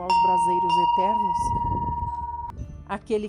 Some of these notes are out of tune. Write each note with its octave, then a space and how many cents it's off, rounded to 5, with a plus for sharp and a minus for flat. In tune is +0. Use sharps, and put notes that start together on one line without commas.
A#5 +0
A#5 +35